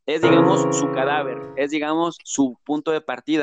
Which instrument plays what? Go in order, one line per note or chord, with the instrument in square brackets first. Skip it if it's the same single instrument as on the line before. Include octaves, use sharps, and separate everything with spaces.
[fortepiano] C#3 E3 C4 A#4